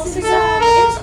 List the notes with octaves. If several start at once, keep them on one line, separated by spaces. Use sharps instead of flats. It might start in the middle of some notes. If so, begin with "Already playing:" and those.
A4
A#4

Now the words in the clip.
um ele só- cigarro. Ele só